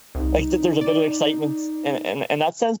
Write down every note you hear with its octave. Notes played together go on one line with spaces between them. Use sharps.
C2 D#4
D5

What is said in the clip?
like there's a bit of excitement in, in, in that sense.